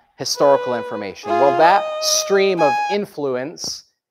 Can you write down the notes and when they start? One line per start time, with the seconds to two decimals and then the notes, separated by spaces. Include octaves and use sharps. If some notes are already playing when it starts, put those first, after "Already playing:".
0.37 B4
1.24 F4 G#4
1.61 D#5
2.58 G#5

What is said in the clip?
historical information? Well, that stream of influence